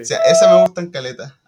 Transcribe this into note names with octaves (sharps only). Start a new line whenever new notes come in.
E5